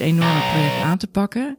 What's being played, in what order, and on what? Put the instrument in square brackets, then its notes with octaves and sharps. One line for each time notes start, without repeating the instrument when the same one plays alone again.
[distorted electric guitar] B1 [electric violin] A#5